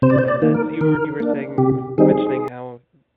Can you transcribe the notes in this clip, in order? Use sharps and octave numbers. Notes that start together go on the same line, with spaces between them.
C3 C5
D5
C5
D5
D#3 A#3
A#4
D#3 A#4
A#3 D4
C3 G4
D#3 G3 C4 D#4 G#4